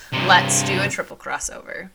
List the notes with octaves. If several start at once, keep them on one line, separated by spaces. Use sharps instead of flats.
G2 C3